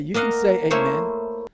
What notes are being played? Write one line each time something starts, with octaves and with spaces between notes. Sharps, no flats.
A#3 A#4 D#5 F5 F#5
A3 A#3 E4 C5 C#5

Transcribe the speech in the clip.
You can say amen.